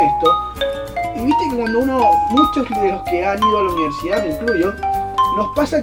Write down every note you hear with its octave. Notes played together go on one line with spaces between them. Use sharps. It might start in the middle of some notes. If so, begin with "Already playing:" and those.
Already playing: G#5
D#6
C#5
F5
A#5
G6
G#5
D#6
G5
F5
C6
C#6
D#5
G6
G5
C6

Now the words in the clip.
esto. Y viste que cuando uno, muchos de los que han ido a la universidad, me incluyo, nos pasa